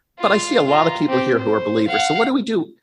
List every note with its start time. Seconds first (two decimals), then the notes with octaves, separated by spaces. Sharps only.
0.19 F4 F5
0.66 F4 A#5
1.08 C4 G4
1.38 C5
1.87 F5 F#5